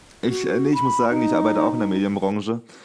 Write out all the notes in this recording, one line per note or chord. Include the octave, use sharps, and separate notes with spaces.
F#4
B5
D#4